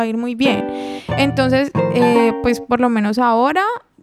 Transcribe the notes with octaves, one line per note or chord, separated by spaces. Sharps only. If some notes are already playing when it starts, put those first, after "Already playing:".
B3 D4 G4
E2 A#2 D5 F#5
A2 D#3 F3 A#4 C5
C2 F3 G3 C#5 A5
C#4 A#4 C#5 F5 G5